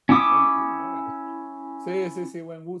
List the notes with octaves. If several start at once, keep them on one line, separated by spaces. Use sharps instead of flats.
C#4 E4 G5 D6 D#6